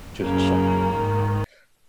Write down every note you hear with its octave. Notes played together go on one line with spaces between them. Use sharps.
F#2 C#3 A#3
G#2 D#3